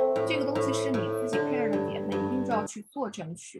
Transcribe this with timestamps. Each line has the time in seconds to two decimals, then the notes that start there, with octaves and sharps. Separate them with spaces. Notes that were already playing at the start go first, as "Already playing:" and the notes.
Already playing: A3 C4
0.16 A2
0.55 A2
0.94 A2
1.33 D3
1.73 G2
2.12 G2
2.51 D3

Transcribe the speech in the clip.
这个东西是你自己 care 的点，那一定就要去做争取。